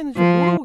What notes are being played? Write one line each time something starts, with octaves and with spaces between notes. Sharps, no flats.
F3